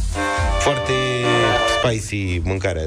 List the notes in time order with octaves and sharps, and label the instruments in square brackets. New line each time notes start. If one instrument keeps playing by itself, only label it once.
[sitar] G2 [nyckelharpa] C5
[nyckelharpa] D5
D5
[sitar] G2 [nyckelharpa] D5
[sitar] F2
C3
A#2
A2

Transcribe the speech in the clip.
foarte spicy mâncarea.